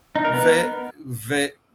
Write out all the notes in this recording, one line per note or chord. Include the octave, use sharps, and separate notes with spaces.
D#4
A#4
B3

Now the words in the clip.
ו, ו,